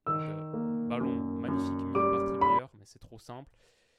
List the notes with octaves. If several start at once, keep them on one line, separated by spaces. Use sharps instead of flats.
D#3 E6
A#3
F#2
F#2
G3 D6
B5